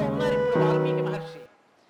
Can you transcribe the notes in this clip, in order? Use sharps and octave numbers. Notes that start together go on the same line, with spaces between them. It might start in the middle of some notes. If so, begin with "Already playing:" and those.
Already playing: D#2 C#3 G#3
B4
D#3 F#3